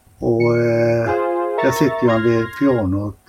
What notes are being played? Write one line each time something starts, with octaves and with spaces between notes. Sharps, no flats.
D#3 C#7
F4 G#4 C5
A#4 E5 A#5 C#6 A6
C6 F6 G#6 A#6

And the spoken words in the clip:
Och eh, där sitter ju han vid pianot.